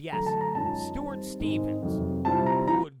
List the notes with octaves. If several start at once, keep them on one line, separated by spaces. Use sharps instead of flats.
D3 F#3 A3 A#5
A5
A#5
F#2 D#3 G#3 C#4 F4 A5
D#3 G3 C4 D#4
G#2 D#3 G#3 C4 D#4
F2 C3 D#3 F#3
C3 E3 G3 C4 F4 A5
A#5
E3 A#5